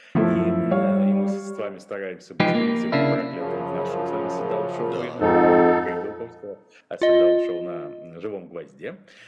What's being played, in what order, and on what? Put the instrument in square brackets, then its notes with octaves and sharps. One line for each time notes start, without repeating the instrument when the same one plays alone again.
[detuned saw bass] F#2 [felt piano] F3 A3 E4
[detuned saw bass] G3 [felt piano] C#5 F5
[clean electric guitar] F3 G#3 D#4 G4 G#4 B4
A#3
C#3 A#3 D4 E4
[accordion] F#2 C#3 F3
[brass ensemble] F2 G#2 [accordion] D#4 A4
[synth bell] F4 D#5